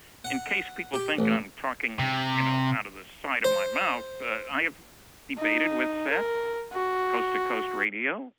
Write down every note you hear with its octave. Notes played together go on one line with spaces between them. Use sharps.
F#5
G4
A1
C3
C5
D#4
A#4
F#4